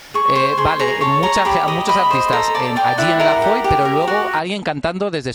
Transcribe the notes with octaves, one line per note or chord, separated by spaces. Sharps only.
G#4 C#6
C5
G#4 C6
G#4 A#5
C#5 A5
G#4 A#5
G4 B5
D#5
D#5 B5
C5
A4 A#5
D5 A5
D5 G5
E4 F#5
A#4 F#5
G4
G4
A#4
F#4